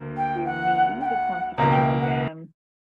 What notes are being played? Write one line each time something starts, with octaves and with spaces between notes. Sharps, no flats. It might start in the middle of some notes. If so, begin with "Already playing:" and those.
Already playing: D2 D3 A#3
G5
F#5
G5
F#5
C#2 B2 A#3 A#5
G5
F#5